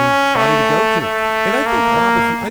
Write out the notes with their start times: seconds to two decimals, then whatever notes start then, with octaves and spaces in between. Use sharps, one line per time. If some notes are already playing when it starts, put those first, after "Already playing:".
Already playing: C#4
0.36 A3
1.01 A3
1.66 A#3